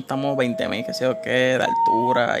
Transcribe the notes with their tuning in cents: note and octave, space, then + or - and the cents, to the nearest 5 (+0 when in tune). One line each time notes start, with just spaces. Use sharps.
E5 -40
A#5 -25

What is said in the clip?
estamos 20 mil, que sé yo qué, de altura